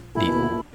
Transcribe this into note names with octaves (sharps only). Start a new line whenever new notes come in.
A#2 E4
B2
A#2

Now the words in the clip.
例如。